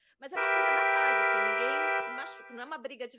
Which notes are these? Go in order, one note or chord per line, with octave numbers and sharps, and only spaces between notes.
G4 A#4 B4 E5 G5